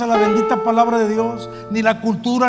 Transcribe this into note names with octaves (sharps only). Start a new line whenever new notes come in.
G#4
A4